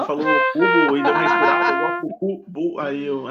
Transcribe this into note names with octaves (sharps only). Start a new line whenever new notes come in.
C5
A#4
F4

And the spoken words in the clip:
Você falou cubo e deu uma inspirada, eu gosto do cubo, aí eu.